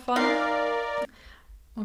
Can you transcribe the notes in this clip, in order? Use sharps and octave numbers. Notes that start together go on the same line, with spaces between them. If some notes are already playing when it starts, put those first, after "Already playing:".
G#3 D#4 A#4 D5 F5